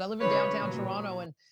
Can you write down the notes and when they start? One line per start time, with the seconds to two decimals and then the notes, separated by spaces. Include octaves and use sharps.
0.20 C#3 E3 G3 B4 C#5
0.61 A#2 F#3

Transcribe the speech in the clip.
I live in downtown toronto and